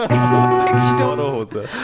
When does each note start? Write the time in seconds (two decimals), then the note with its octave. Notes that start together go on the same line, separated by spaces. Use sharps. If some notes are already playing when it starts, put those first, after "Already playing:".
0.10 B2
0.31 F#4
0.51 F#4
0.73 B2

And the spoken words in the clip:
gestoppt. Karohose.